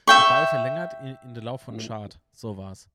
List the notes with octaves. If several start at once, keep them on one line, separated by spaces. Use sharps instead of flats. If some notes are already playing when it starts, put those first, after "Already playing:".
E5 G5 C#6